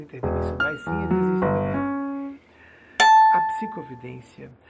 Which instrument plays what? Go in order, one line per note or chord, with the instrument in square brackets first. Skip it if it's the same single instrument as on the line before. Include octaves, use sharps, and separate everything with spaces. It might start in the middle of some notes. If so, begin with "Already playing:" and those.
[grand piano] E1
F6
E2
F#3
G1
C#4
[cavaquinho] A5